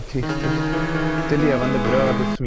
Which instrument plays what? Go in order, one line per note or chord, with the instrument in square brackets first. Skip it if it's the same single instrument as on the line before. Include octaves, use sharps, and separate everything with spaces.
[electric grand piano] D#3
C#3
D#3
D#3
E3
D#3
E3
B3
G#3
A2
G#3